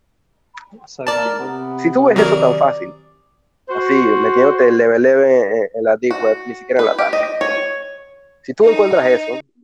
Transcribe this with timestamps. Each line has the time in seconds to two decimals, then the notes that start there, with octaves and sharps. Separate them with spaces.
1.07 A#4 D5 A5
1.40 C3 B3
2.16 D#3 F#3 G4 A#4 D5 D#6
3.69 F#4 C5
6.11 F#4
6.79 B4
6.98 G4
7.13 D#5
7.41 C#5
8.63 D#4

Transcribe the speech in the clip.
Exactamente. Si tú ves eso tan fácil, así, metiéndote el level en, en la deep web, ni siquiera en la dark. Si tú encuentras eso,